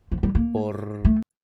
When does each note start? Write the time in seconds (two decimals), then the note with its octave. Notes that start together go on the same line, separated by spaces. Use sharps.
0.12 F3
0.23 G3
0.35 A#3
1.05 A3